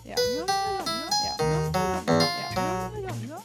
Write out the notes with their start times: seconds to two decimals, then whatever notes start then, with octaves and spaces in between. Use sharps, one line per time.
0.17 B4
0.48 G4
0.87 E4
1.12 G#5
1.39 D#3
1.74 F#3
2.08 E2
2.20 F4
2.56 F#3